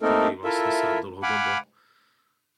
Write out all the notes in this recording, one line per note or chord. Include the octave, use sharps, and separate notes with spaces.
A3 A#3 C4 D#4 A4 A#4
E4 F4 A4 A#4 E5
F5 F#5 G#5 B5 D6